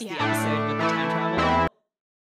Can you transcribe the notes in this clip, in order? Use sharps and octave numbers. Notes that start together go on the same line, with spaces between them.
A2 A3 D4
E3 A3 E4
E2 E3 C4 E4